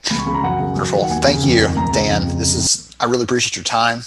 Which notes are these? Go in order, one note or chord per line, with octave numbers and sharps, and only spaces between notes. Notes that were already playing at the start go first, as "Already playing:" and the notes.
C#2 B5
C#6
C#3 B5
A#5
F#2 F#5
C#3
F#2
D#3
F#5
D#2 G#5
C#3
F2
D#3
C#2 A#5
C#3
F2
C#3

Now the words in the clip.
Wonderful. Thank you, Dan. This is, I really appreciate your time.